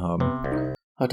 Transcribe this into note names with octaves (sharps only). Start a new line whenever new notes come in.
C3 B3
C2
D#4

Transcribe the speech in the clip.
haben. Hat